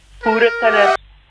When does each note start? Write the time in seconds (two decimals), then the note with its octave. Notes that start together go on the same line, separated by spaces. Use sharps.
0.23 A#4
0.63 G4 D#5 E5 F#5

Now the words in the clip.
boerekinders.